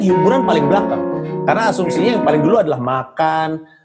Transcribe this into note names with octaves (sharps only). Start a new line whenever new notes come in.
F#3
F#3
A3
C#4
F3
F4
D#3
F#3
B3
B3
F#3
B3
D#4
A#3